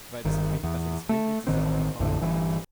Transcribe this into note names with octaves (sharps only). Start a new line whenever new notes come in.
G1 D#3
E2
A3
A1 D#3 C4
A1 F2 A2 D3
G1 G2 E3